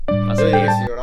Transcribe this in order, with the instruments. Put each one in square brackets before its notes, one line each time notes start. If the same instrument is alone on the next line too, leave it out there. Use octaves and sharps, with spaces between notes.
[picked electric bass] A2 G3 D4 [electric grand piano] D5
[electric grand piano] C5
G5
A5